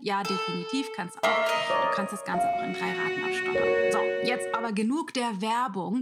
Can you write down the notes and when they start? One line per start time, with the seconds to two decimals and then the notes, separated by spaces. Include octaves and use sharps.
0.25 A4
1.23 A3 A#3 E5
1.46 A#4 D#5
1.70 C#5 D5
2.34 F#4 F5
3.54 A#4 C#5